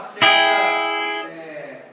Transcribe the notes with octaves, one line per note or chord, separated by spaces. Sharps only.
E4 G#4 G5